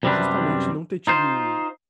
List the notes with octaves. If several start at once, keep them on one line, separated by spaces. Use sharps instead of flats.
F#2 C3 G3 C4 D4 B4
D#4 F4 C5